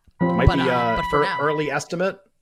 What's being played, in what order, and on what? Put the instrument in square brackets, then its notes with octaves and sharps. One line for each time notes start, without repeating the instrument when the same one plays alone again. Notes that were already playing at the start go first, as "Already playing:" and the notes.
[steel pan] F3 C4 [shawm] B5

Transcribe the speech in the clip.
Might But, be uh, uh, but for ear- now- early estimate.